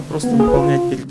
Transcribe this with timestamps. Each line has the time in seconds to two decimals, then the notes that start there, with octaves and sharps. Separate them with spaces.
0.23 B3
0.32 A#3
0.40 G#4
0.48 B4
0.56 F4